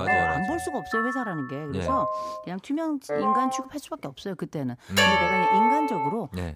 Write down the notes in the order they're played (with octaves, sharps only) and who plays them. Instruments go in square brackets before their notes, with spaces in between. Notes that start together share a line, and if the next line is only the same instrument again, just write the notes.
[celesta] C#5 F#5 A6 C7 E7
C#6 E6 A6
C5 D#5 C6
[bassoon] D3
[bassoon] C4 [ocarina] C6
[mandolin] A4 C#5 D5